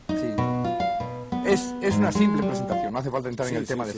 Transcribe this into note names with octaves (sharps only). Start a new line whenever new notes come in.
D#4
B2
F4
F5
B2
B3
B3
G#2
G#3
G3
F4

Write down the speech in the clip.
Sí. Es, es una simple presentación, no hace falta entrar en Sí, el tema de sí,